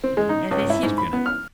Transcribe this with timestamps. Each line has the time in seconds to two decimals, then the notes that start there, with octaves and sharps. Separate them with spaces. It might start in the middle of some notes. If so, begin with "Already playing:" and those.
0.04 C4
0.17 G#3
0.29 D#4
0.51 C#2
0.70 E4
0.83 G#2
0.98 B5
1.13 B3
1.26 F6